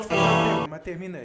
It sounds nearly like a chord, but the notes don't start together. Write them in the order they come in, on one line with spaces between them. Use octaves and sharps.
E3 G3 C#4 A#3 A3